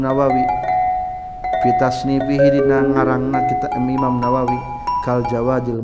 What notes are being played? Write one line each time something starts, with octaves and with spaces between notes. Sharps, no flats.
E5
F#5
G#5
E5
F#5
F#5
E5
F#5
E5
C#5
G#4
C#4
E4
F#5
G#5
B5
B5
G#5
B5
G#5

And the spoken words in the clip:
Nawawi. Fitasnifihi dina ngarangna kita Imam Nawawi kal jawadil